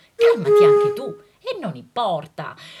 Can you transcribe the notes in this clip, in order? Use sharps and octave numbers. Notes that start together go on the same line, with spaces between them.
A#4
G#4